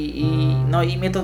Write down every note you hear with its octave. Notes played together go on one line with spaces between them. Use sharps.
C3